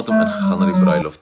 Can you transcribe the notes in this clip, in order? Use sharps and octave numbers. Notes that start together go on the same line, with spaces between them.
A3
G#3
G3
G3
F#3
F3